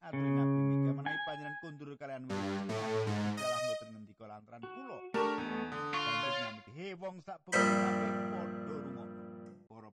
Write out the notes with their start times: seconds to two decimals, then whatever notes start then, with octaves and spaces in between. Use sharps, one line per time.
0.13 C#3
1.06 G#5
2.29 G2
2.69 A2
3.06 G#2
3.37 D#5
4.63 F#4
5.14 A3 D4 G4 A#4 A5 C#6
5.38 E2 A3 B3 D#4
5.72 D3 D#6
5.94 F4 F5 C#6
6.23 C#5 F6
7.52 A#1 G2 G3 C4 G5 B5